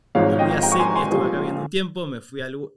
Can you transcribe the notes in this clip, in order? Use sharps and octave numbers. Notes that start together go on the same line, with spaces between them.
G#1 G#2 F3 G#3 C#5 F5
D#5 G5
G5 A#5
C#6
G#5 C6
G#5 C6
A#1 A#2 G3